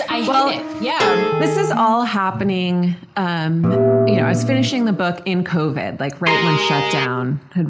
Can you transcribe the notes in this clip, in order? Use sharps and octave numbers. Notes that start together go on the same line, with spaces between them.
D#4 E4
A3 D#4 G#4 A4 C5
D#3
A#3
G2 A#2 B3 E5
G4 G#4 A#4 D#5 A#5 C6